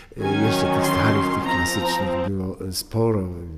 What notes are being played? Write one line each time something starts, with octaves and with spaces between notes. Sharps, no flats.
D#3 F#3 C#4 G#5
C6
F3 C4 A#5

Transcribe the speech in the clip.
jeszcze tych starych, tych klasycznych było sporo,